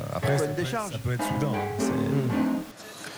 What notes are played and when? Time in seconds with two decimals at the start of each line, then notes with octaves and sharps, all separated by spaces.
0.22 F#4 A4 C#5 D5 E5 F#5
1.19 G#3 D#4 C5 E5 F5 B5
1.53 G#4 A4 F#5 G5
1.79 A3 C4 C#4 G4 A4
2.30 F3 A3 C4 D4 D#4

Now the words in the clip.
Après, ça une peut, être, décharge ça peut être soudain. hein. C'est Mm. bon.